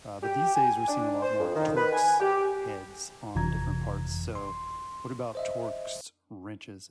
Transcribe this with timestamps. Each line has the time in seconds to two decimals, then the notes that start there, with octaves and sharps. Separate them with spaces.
0.23 G4
0.55 G#5
0.88 D4
1.23 C5
1.40 F2
1.55 D#3
1.77 B4
1.93 G#5
2.21 G4
3.35 G1 F2 C3 E3 A#5 G#6
4.35 C6
5.35 C5 D#5 E5